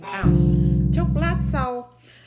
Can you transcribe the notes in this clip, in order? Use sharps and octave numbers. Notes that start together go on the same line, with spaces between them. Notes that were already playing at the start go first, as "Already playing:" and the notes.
C2 D3 F3